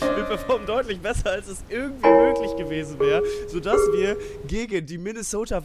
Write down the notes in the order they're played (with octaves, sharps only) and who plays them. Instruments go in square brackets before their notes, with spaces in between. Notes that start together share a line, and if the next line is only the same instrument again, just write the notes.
[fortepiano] C#4 D4 C5 D5 D#5
[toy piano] E4 A#4 C#5 F#5 G#5 B5
G#4
G4 G#4 B4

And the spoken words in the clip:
Wir performen deutlich besser, als es irgendwie möglich gewesen wäre, sodass wir gegen die Minnesota